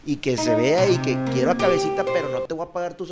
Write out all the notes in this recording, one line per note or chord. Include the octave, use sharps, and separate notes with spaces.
D#4
C3
A#3
G4
C5